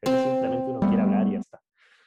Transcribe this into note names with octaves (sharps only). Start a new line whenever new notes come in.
C4
G3 A3 B3